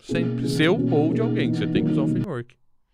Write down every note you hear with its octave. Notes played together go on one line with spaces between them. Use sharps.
B2 A#3 C#4 E4 G#4
C#3 E3 B3 E4 G#4
B2 A#3 C#4 F#4
B2 A#3 D#4 G#4
E3 B3 D#4
D#3 F#3 A#3 D#4
B2